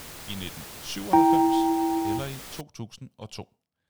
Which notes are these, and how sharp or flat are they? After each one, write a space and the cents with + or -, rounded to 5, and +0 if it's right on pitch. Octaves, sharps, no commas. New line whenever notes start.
E4 +0 G5 +0 A#5 +5